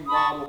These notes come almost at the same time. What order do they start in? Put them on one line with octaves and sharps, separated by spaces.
D#6 B5 A5 C#6